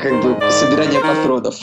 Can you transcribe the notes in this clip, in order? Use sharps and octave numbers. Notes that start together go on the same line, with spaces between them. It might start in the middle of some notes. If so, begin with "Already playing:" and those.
D#3 C5
G#2 D#5
G#2 D5
D#3
G#2
D#5
D#3 D5
C5
D#3 A#4
C5